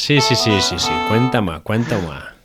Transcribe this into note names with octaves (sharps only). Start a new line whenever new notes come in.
A3 A4
B3
B4
C#4
B3 A4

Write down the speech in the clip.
Sí, sí, sí, sí, sí. Cuéntame, cuéntame.